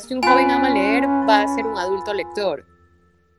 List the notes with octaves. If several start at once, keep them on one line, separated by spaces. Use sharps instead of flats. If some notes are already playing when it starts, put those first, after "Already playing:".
C#4 F4 B4 G#5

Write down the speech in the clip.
Si un joven ama leer, va a ser un adulto lector.